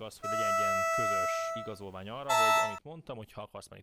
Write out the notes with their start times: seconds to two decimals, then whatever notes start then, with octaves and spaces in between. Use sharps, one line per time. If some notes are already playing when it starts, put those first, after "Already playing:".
0.24 E5
2.29 E5 A5 A#5